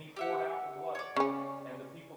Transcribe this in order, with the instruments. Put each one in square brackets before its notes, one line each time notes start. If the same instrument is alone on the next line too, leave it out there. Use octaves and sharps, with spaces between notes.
[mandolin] G4 E5 F#5
C#5 D5
[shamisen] C#3 C#4